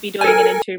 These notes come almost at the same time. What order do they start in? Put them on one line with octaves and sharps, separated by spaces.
G#5 A4 A#4